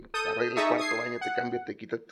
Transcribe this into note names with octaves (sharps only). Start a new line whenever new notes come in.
A4 D#6 G6 D#7
D#4 G#4 E5 A5 C#6 D#6
D#6 G#6 C7
F#5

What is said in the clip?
arregla el cuarto, bañate, cámbiate, quítate.